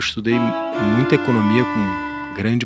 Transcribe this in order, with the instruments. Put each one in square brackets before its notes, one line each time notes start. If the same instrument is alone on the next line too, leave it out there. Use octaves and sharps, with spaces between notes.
[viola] C#4 E4
[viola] D4 [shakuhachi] F4
[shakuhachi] B5